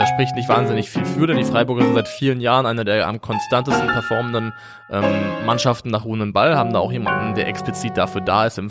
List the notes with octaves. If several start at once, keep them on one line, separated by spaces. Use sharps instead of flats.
C3 F#5 G#5
C2 A2 G3 G#4 F5
F2 C#3 F#3
D2 A2 C4
A3 C4 D4 A4 A#4
D#5
G#5 A5
D#2 B2 A#3 F#4 A5 F6
G#5 E6 F6 A6
E3 C#4 D#4 C5 C#5
D5
F#3 F5
G1 F#4 C#5 G5 C6 F#6